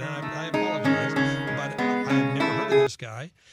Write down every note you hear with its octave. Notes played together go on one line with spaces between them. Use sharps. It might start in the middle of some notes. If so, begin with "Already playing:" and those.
Already playing: D#3
A3
G#3 D#4
D#3 C#4
C#3 C#4
G#3
G#3 B3
C#3 C#4
A3 E4
G#4